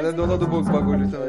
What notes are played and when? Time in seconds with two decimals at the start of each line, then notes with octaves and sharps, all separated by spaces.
0.21 G1 C#2 F#2
0.41 D3 E3
0.54 G2
0.67 F3 G3 G#3
0.78 A#1 F#2 D3 G3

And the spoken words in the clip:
Ela é dona do bagulho também.